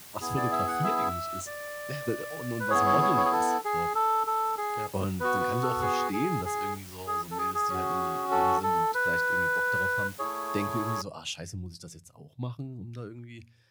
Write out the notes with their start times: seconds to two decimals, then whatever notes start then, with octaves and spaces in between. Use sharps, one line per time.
0.21 B3 E4 G#4
0.37 D5
0.52 E5
0.68 F#5
0.84 E5
1.46 D5
2.60 B4
2.70 B3 E4 G#4 C#5
2.86 C#5
3.02 C#5
3.17 C#5
3.25 G#4
3.32 A4
3.65 G#4
3.95 A4
4.27 A4
4.58 G#4
5.20 B3 F#4 B4
5.41 B4
5.62 A4
5.82 G#4
6.13 G#4
6.45 G#4
7.07 G#4
7.31 A4
7.38 G#4
7.54 G#4
7.70 C#4 F#4
8.31 A4
8.63 A4
8.95 B4
10.19 A3 E4 G#4 C#5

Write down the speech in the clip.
was Fotografie eigentlich ist. Und, und was Modeln ist. So. Ja. Und dann kann ich auch verstehen, dass irgendwie so, so Mädels, die halt irgendwie jung sind und vielleicht irgendwie Bock darauf haben, denken irgendwie so, ah, scheiße, muss ich das jetzt auch machen, um da irgendwie.